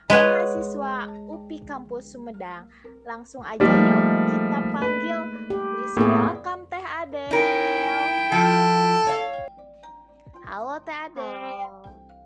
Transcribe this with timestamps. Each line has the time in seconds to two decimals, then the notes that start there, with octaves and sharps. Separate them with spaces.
0.10 G#3 B4 C#5 F#5
3.60 F3 G3 G#3 A#3 D#4 D5
3.74 A3
4.82 B4
5.50 G4
5.97 A2 A#3 B3 G#4
7.31 D#4 E4 A#4 G5
8.32 F3 F4 A4
9.07 C#5 F5